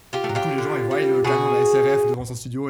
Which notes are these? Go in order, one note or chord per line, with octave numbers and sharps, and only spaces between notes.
F4 G4
A3
F#3
F4 G4
D3
G3
B2 F#4 G#4